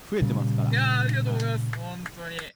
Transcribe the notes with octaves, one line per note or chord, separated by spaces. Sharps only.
A#2 C#3 G3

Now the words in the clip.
増えてますから。いやーありがとうございます、本当に。